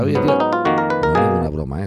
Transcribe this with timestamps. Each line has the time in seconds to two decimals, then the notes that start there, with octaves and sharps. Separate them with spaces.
0.15 G#2 F#3 B3
0.28 C#4
0.40 D#4
0.53 F4
0.65 F2 D#3 A#3 F#4
0.78 A#4
0.90 B4
1.03 A#4
1.15 B2 A#3 G#4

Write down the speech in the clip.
oye, Ujú. tía. No es ninguna broma, ¿eh?